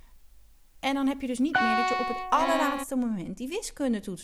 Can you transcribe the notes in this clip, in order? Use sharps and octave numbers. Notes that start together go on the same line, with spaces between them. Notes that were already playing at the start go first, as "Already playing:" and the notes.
F#4 F#5 F#6
C4 C#4